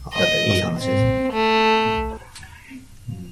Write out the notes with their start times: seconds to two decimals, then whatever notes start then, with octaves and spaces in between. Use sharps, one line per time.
0.14 D#5
0.79 C4
1.33 A3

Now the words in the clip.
だったりとか、いい話ですね。